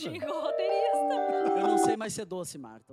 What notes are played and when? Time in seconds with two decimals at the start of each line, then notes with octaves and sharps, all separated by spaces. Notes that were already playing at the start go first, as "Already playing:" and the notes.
0.22 D5 D#5
0.46 A#4 E5
0.69 D5 G5
0.93 D4
1.17 G4 F#5
1.33 F5
1.41 E4
1.48 G5
1.64 F#4 F#5